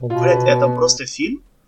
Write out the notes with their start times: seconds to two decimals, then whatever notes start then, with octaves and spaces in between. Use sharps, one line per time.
0.10 B2 F4
0.29 B4
0.48 B3
0.67 B3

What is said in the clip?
Блять, это просто фильм